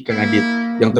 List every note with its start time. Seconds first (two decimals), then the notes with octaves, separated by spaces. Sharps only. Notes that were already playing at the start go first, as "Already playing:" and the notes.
0.10 A#3 E4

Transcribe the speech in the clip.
Kang Adit, yang hmm.